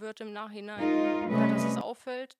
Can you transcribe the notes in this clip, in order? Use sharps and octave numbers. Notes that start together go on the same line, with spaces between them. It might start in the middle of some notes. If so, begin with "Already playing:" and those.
G#3 D#4 F4 A#4
C3 G3 A3 C#4 B4 D#5